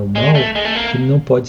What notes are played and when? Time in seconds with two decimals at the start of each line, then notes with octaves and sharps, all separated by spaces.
0.16 G#3
0.35 A3
0.55 G#3
0.65 A3
0.76 A#3